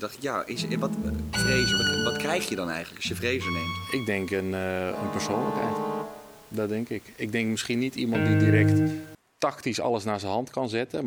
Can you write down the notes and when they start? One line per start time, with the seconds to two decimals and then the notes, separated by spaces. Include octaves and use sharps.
0.55 E3 G#3 A3
1.01 D#2
1.33 A#1 E3 G3 F#6
1.73 F#2 D3 G#3
3.05 F#2 F3 A#3
3.42 C#6
4.90 D3 D#3 G#3 A3
8.15 G#2 D#3